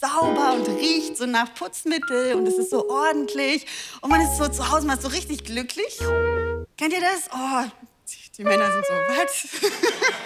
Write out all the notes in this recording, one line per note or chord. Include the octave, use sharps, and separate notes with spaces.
D#4 F4 G4 G#4 B4
F6
F#4
G#4
C#2 G#5
E2 A#4
D5
C#5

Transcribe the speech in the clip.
sauber und riecht so nach Putzmittel und es ist so ordentlich und man ist so zu Hause mal so richtig glücklich? Kennt ihr das? Oh, die Männer sind so, was?